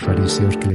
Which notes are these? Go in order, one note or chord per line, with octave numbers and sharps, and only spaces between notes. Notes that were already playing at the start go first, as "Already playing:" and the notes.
D3 F3 A3 G4
A4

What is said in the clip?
fariseos que le